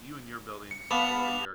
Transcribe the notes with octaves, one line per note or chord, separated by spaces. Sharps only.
C#7
B3 F5 A5 B5 D6 F7